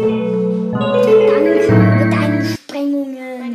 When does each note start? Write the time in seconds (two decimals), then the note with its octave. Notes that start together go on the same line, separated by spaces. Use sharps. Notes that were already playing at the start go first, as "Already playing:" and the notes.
Already playing: B2 F#3 A3 A4
0.09 B4
0.73 B2 G#3
0.81 C#5
0.94 B4
1.07 A4
1.21 G#4
1.46 E4
1.69 A2 F#3 A3 D#4
1.80 E4
1.92 D#4
2.16 E4
2.32 E4